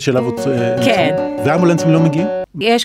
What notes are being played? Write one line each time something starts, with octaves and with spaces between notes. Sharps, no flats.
A#3
F#3
F#3
F#3
F#3
D4
F#3
D4
F#3
D4
F#3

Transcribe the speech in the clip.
שאליו... כן. ואמבולנסים לא מגיעים? יש